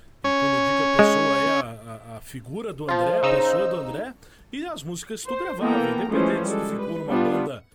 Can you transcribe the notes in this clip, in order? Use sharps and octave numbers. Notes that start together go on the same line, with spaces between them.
C#4 C#5
G#3
F3 F4 C5
C#3 D#4 E6
C5
E3 A#3 B3 A4 G5 A#5
E3 F3 G#3 A3 C#4 C5
G3 G#3 A4
B4
G3 B3 D4 F4